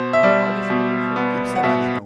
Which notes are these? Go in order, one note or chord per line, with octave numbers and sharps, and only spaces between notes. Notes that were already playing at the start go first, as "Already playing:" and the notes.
Already playing: B2 C5
E5
G3 D5
B2
B3
F#5
B2 E5